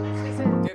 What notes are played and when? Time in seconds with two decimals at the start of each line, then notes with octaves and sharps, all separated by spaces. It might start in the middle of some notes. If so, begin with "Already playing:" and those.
Already playing: G#2
0.38 C4
0.45 F3 A#3